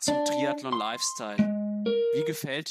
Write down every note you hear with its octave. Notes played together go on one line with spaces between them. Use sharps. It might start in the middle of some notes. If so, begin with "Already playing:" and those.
D4
C6
G#3
A#4